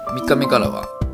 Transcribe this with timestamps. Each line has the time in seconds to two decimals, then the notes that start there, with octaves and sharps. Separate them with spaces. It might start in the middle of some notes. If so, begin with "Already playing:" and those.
0.19 B3 E4
0.48 G#3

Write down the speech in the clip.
3日目からは